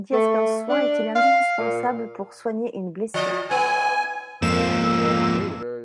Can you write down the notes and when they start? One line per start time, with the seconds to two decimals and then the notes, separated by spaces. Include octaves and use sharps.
0.13 A3
0.69 D4
1.16 F5
1.59 A#2
3.14 F3 D#5
3.50 A2 B3 G#5
4.42 F2 G#2 F3 A#3 E6 E7